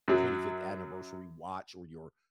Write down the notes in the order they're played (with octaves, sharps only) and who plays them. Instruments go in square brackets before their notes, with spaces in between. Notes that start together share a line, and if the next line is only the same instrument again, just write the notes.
[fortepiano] F#2 F#3